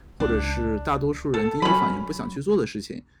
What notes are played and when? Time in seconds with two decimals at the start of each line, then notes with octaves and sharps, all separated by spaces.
0.20 C#2 D4
1.34 A4
1.62 F#3 C#4 B5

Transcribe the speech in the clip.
或者是大多数人第一反应不想去做的事情，